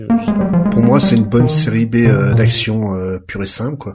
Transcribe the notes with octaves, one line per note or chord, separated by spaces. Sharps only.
A#3
G#3
G3
F3
G#3
G#3
G3
D#3
C3
C#3
A#2